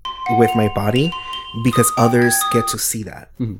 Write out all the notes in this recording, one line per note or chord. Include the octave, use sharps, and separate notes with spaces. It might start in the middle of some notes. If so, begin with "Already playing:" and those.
C6
F#5
F7
F7
C6
G7
D#6
G5
G#6
D#6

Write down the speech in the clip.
with my body because others get to see that.